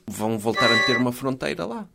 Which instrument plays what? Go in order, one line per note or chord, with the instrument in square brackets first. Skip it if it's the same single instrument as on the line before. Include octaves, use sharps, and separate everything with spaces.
[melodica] G4 C#5 D5 [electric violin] B6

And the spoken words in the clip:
Vão voltar a meter uma fronteira lá.